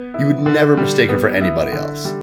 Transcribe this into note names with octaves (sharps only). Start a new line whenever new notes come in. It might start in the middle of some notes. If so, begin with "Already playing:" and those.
Already playing: B3
E4
D3
G3
B3
E4
D3
G3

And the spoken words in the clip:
You would never mistake her for anybody else.